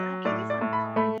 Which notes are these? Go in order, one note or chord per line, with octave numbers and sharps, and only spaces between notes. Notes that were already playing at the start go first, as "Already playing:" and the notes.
Already playing: F#3
A2 D5
D5
A2
B5
A3 B5